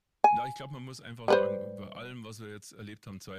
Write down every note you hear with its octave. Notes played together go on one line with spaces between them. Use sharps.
G#5
G3 B4 C5